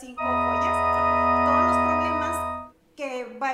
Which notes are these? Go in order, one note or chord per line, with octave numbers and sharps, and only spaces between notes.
E2 B3 D#5 E5 A#5 D#6